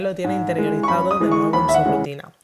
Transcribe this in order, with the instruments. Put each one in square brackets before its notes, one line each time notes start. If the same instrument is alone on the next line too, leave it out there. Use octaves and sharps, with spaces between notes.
[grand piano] G#2
E3 G#3
C#6
F#2 B5
D#6
E3 G#3
C#6
D#2 B5
E5
F#5
C#3 E3 G#3